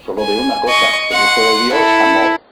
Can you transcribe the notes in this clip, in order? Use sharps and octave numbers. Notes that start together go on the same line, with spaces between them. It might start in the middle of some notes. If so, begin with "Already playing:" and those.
G#5
D#5 C#6
F#5 C6
E4 A4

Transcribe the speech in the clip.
Solo veo una cosa, el Hijo de Dios, amor,